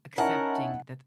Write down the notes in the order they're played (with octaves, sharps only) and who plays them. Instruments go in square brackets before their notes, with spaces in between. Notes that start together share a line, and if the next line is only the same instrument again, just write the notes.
[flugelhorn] C#4 [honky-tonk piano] D#4 E4 A5 [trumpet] A#4 [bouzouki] F#5